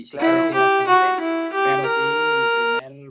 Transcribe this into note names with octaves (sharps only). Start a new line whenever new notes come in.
E4
G4
F#4
E4
G4
A#4